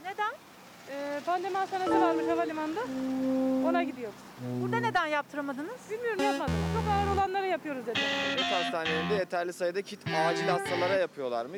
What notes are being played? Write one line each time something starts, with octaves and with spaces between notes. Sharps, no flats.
E4 A#4 D5 A5
C4
B2
C#4
E2
G2 C#4
C4 F5
F2
E3 G4
C#4 A4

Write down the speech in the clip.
Neden? Ee, pandemi hastanesi varmış havalimanında. Ona gidiyoruz. Burada neden yaptıramadınız? Bilmiyorum yapmadılar. Çok ağır olanları yapıyoruz dediler. Devlet hastanelerinde yeterli sayıda kit acil hastalara yapıyorlarmış.